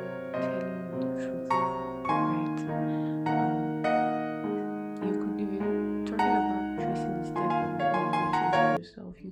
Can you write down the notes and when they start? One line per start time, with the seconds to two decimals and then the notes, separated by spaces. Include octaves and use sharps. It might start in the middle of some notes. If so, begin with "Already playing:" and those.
Already playing: C3 F#3 C4 A#4 C#5
0.34 C3 F#3 C4 C5 D#5
0.92 C3 F#3 C4
1.50 C3 F#3 C4 A#5 C#6
2.05 C#6
2.09 D#3 A#3 D#4 G#5 C6
2.67 D#3 A#3 D#4
3.26 D#3 A#3 D#4 F#5 A#5
3.84 D#3 A#3 D#4 D#5 F#5
4.44 G#3 D#4 G#4
5.01 G#3 D#4 G#4
5.60 G#3 D#4 G#4
6.19 G#3 D#4 G#4 F#5 A#5
6.77 D#3 A#3 F4
7.36 D#3 A#3 F4 G#5 C6
7.50 F5 G#5
7.79 C#5 F5
7.94 D#3 A#3 F4 G#5 C6
8.13 G#5 C6
8.33 F#5 A#5
8.53 D#3 A#3 F4 A#4 C#5